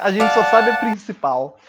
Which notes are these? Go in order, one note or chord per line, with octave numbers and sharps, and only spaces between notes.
D5 F5 F#5 A5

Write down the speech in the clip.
A gente só sabe a principal.